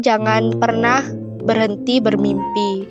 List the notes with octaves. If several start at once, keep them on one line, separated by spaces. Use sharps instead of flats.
A#2
A#1
A2
B1
C4
C#2
A#5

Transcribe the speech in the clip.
jangan pernah berhenti bermimpi